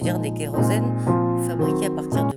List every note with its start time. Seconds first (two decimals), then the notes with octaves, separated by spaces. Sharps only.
0.01 A#2 F3 G#3 D#4
0.54 A#2 G#3 C4 D#4
1.07 A#2 F3 C4 F4
1.59 D#3 F#3 C4
2.12 A#2 G#3 C#4